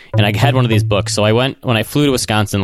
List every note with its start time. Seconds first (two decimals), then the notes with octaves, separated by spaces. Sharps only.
0.14 A2
0.42 B2
0.72 A2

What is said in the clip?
And I had one of these books, so I went when I flew to Wisconsin